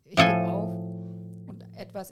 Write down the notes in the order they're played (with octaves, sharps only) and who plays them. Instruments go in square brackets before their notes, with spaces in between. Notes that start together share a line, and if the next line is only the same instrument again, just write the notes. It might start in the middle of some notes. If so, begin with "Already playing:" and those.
[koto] A2 F3 A4 G#5